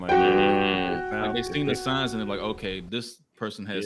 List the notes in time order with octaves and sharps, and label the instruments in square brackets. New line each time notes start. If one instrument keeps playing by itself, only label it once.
[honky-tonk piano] F#4 G5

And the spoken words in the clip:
Like, Mm. it Like they if seen they- the signs and they're like, okay, this person has